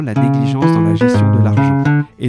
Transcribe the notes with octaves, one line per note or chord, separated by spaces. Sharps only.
C#3
E3
B3
G#2
C#3
D3